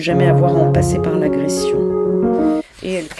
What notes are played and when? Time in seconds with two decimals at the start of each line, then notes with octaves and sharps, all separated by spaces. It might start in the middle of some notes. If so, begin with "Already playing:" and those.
0.11 C#3
0.26 F3
0.43 C#3
0.59 F3
0.75 F2
0.92 G#4
1.07 F#3
1.25 C#4
1.41 F#3
1.57 G#4
1.73 F#3
1.90 G#4
2.05 F#3
2.22 A#3
2.38 D#4